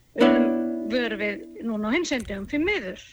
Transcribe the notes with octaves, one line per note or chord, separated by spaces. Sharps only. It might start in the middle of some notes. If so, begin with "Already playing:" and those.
B3 D4 E4 C#5 F#5